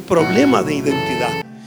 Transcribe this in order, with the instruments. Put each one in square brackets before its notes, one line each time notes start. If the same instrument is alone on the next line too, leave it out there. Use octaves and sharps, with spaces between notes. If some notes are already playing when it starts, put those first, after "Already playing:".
[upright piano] B1 A2 F#3 [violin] F#4
[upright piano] B1 A2 F#3
[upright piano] F#2 C#3 E3 [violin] A4
[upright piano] C#3 E3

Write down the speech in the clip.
problema de identidad